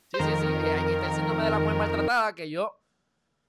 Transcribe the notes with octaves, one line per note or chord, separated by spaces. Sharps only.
C5
F2 D#3 A#4